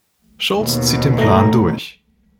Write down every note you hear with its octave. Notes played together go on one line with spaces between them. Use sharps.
D#2 B2
A3 A#5